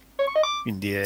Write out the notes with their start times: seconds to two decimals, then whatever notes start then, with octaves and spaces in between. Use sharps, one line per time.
0.19 C#5
0.27 C#6
0.35 D#5
0.43 D6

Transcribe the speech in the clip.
Quindi è...